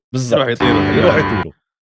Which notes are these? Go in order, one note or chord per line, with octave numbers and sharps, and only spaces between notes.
D2 G2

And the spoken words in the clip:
بالضبط. يروح يطيروا حلو يروح. يطيروا.